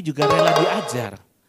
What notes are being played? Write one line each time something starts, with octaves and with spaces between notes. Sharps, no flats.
G#4
C#5
D#5
F5
A#4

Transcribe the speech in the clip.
juga rela diajar.